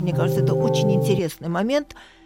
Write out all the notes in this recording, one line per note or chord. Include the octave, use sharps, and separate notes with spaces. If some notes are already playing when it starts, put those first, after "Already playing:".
Already playing: D#3
C3
C3
A3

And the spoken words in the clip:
Мне кажется, это очень интересный момент,